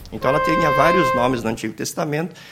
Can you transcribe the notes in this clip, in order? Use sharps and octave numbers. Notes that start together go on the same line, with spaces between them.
C5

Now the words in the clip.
Então ela tinha vários nomes no Antigo Testamento